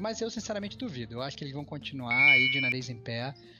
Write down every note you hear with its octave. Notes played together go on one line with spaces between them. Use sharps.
C#7
D7
F#7